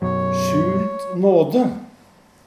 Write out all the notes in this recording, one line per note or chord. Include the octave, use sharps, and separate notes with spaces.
F#2 B2 F#3 C#5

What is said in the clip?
skjult nåde